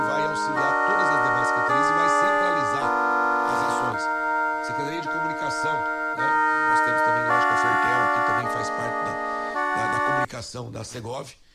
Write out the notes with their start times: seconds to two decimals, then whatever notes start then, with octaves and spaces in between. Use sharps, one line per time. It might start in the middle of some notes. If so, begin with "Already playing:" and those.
Already playing: G#3 D#4 A#4
0.55 D4 F#4 A#4 D#5
1.68 D4 G#4 D5
2.80 B3 D4 F4 A#4
3.92 D#4 A#4 F5
5.04 D#4 A#4 F5
6.17 D#4 A#4 D#5
7.28 D4 F#4 D5 F5
8.41 A#3 D4 G#4 D#5
9.53 D4 F#4 D5 F#5